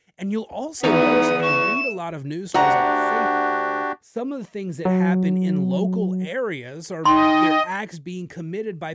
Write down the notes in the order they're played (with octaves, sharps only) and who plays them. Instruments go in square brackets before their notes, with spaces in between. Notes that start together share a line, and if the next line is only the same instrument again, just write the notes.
[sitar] E2 [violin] B3 D#6 [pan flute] D#4
[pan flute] C#6 [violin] E7
[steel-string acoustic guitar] D2 F#5 A#5 [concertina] D4 F#4 G4
[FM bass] F#3
[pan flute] D#4 [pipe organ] D#5 [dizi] G5 [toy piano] C6